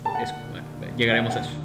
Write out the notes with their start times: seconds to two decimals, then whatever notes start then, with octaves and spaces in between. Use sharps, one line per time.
0.05 A5
0.15 F#5
1.08 E5
1.13 F#5
1.30 F#5